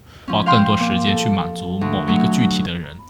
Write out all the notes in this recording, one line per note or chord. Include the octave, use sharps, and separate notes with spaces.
F3 C#4
F5 G5 C6 F6
A#2
A4
D2
F#3 A3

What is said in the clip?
花更多时间去满足某一个具体的人。